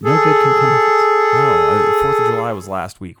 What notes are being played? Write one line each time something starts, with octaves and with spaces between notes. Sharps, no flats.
G#4 A4